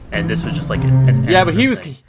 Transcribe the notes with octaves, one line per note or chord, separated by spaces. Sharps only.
E3
D3
C3
A2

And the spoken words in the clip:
And this was just like an Yeah, but he was thing.